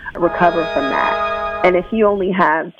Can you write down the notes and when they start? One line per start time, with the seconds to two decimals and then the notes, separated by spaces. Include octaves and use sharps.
0.21 G#3 A#4 E5 G#5 D#6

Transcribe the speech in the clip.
recover from that. And if you only have